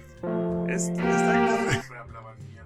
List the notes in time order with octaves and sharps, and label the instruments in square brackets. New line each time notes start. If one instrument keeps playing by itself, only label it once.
[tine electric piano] F3 A3
[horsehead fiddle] A#3 G4